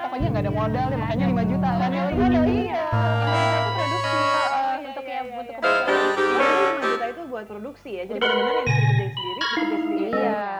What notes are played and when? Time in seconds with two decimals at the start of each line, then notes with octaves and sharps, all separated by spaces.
0.20 B1 G#2 D3
1.17 F#3
2.12 G1 E2 B3
2.93 A2 A#3
3.27 E4 B5
3.77 C#5
4.04 C#4 D#5 B5
5.63 F3 G#3 E4 C5 F5
5.86 G3 G#3 C4 D4 G4
6.16 G#2 G4
6.39 D3 C#4
6.82 F3 C4 D#4 G4
8.22 A#4 B4 F#5 B5 C6
8.67 A#2 C#3 G#5 A#6
9.17 B5
9.41 B5 C#6 F6 G#6 A#6
9.57 D#4 E4 F5
10.13 G#3 C#4 A4 D#5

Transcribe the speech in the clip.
pokoknya nggak ada modal deh makanya 5 juta kan ya modal iya 5 juta itu produksi eh, iya, untuk iya, ya iya, untuk iya. kebutuhan produksi. Oh jadi 5 juta itu buat produksi ya? Jadi benar-benar yang bisa dikerjain sendiri, dikerjain sendiri aja? Iya.